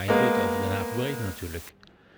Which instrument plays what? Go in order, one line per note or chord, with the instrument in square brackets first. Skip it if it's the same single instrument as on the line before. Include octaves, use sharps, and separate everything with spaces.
[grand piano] G#3 A#3 B3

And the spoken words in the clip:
hij doet het over Den Haag breed natuurlijk.